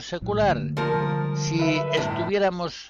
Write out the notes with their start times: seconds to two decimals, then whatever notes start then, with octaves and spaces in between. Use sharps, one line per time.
0.21 B1 A2 F#3
0.40 D3 A3 A#3
0.77 F3 A#4
0.93 D3 F#3 G3
1.59 B4 E5
1.97 G1 A2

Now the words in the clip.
secular si estuviéramos